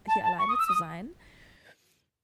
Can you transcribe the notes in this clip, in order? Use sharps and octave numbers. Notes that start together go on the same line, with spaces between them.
A5
A5
C#6
D#6
E6
D#6